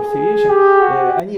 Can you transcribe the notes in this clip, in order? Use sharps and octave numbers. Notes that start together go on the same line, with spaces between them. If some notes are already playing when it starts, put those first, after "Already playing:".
Already playing: G#4
G4
F#4